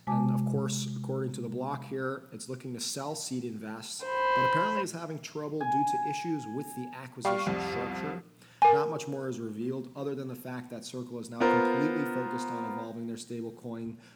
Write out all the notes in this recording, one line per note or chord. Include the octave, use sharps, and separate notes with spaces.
C3 G#3 F#4 G#5 A5 D6
C5 B5
G#5
G3 F5 C#6
C2 F2
A#4 G#5
B3 F4 A#4 C5